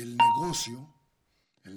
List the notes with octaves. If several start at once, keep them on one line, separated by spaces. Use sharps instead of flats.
A#5